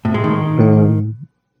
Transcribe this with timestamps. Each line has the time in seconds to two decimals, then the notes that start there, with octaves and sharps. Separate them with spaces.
0.05 A2
0.14 G#3
0.24 D#3